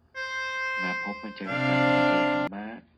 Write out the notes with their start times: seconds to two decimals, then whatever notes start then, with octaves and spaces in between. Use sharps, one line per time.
0.16 C5
1.47 C3 D4 F5